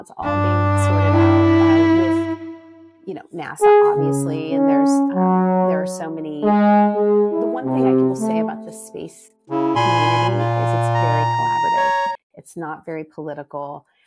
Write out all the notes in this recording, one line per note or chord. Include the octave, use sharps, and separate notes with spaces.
G2 D4
E4
G#4
C#3
C#4
F#3
G#3
G#3
E4
C3
A3
C#3 E4
A#2 G#5 B5 C6
F4
A#5
C#5